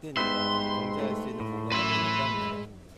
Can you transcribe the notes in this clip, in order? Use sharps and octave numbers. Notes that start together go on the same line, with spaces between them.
G#2 G3 B3 G4 B4 E5 C6
A3
A2
F#2 B4 E5 C6
G#3